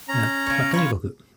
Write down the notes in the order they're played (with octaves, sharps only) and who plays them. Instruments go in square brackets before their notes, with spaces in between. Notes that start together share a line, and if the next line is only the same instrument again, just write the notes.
[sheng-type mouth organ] C#4 A#5
[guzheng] C#3 C#5
F4 B4 C#5